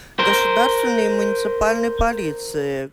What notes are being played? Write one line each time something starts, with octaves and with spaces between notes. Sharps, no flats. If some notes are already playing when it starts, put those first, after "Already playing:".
A#4 C5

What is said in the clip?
государственной и муниципальной полиции.